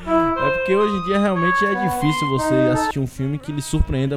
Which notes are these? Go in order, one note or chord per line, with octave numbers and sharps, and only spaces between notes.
E4
C5
D#6
C#5
B3
C6
D#4
A4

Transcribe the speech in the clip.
É porque hoje em dia realmente é difícil você assistir um filme que lhe surpreenda